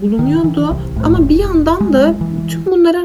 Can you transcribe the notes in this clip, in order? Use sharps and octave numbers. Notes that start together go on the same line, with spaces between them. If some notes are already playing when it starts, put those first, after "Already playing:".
D#3
E3
C2
A2
F1
G#3
E3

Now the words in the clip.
bulunuyordu ama bir yandan da tüm bunlara